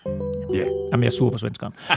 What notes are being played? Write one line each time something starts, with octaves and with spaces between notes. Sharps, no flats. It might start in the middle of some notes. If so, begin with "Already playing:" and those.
E2 D3 G3 C5
B4
F#4
G4
F#4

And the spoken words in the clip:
Ja. Jamen, jeg er sur på svenskeren.